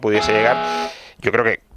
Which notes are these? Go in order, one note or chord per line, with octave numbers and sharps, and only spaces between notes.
G#4 E5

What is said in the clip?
pudiese llegar. Yo creo que